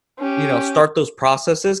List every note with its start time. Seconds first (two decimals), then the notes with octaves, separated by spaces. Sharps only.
0.19 C#4 G4